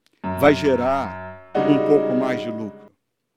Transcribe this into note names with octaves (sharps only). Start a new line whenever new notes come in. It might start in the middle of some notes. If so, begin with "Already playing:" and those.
F#2
C#3 G3 G#3 D4 D#4 F#4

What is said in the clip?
vai gerar um pouco mais de lucro.